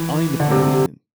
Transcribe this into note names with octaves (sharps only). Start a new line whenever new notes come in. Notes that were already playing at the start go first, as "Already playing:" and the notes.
Already playing: E3
D3
C3
C3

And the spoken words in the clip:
Aynı para biriminin.